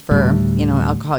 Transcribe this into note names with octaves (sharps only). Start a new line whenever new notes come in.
D2 A2 G3